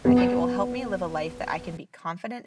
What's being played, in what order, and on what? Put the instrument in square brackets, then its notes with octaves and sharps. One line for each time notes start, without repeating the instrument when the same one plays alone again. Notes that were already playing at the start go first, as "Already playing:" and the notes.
[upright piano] B3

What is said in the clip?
And I think it will help me live a life that I can be confident